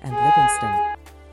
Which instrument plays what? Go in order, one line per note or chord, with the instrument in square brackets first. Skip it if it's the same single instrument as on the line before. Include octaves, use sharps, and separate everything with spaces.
[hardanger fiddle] G#4